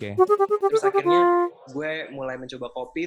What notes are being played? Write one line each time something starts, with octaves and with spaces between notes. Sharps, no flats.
F#4
G#4
G4
G#4
G4
A4
G4
G4
F4